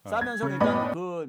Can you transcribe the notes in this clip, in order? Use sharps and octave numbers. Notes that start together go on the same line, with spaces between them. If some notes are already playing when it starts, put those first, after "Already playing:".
G#6
C#3
F#1 A2 B3 D5 D#5 B5